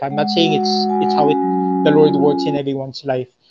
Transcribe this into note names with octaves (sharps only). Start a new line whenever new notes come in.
G#3 F#5
F#4
F#5
G#3 F#5
F#4 G#5
F#5
C#4 G#5
F#3
C#4
F4
C#4 G#5